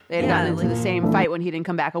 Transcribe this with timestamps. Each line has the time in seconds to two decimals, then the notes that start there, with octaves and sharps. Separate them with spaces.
0.20 G2 E3 A#3
0.61 A#2 F3 A#3
1.02 E3 A3 D4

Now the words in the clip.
They had Yeah, gotten into like- the same fight when he didn't come back a